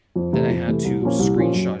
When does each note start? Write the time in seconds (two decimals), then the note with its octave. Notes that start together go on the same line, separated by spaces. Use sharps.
0.16 F2
0.33 C3 E3 A3
0.50 F2
0.67 C3 E3 A3
0.84 C2
1.02 A#2 F3 A#3 C#4
1.19 C2
1.36 A#2 F3 A#3 C#4
1.53 F#2